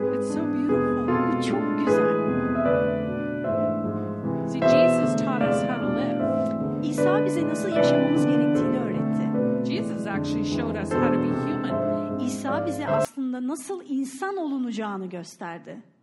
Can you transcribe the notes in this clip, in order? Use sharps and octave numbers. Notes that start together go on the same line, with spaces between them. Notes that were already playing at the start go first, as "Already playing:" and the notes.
Already playing: G#2 G#3 C4 G#4 B4
G#2 E3 B3 D4
F2 C3 G#3 B3 G#4 B4
B2 G#3 C4 F4 A4
A2 G#3 D4
A2 E3 G#3 G#4 B4
F2 C3 G#3 B3
E5
F2 D3 A3 C4 B4 D5
B2 B3 D4
G#2 E3 A3 D4 C5 E5
G#2 F3 G#3
C3 E3 G#3
E2 B2 B3 C5 E5
E2 D3 A3
E2 C3 G#3 D5 F5
E2 B2 A3 D4
G#2 E3 A3 C4 C5 E5
E2 D3 G#3 B3
D3 G#3 D4 B4 D5
A2 E3 G#3
E5
C3 E3 G#3 D4 B4 D5
D3 F3 B3 D4
E2 B2 A3 A4 C5
D3 A3 C4
B2 A3 C4 B4 D5
A2 E3 G#3
F2 D3 G#3 D4
F2 E3 G#3
E2 B2 B3 D4 A4 C5
C3 G#3 D4
G#2 F3 G#3 D4 C5 E5
G#2 G#3 C4
G#2 F3 G#3 D5 F5
D3 G#3 C5 E5